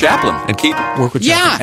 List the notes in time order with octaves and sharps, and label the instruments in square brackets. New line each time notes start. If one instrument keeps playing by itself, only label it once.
[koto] D#4
F4
A#2 F#4
A#2
F#3
D#4
A#2 F4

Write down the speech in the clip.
Chaplin and Keaton. Work with Yeah, Chaplin.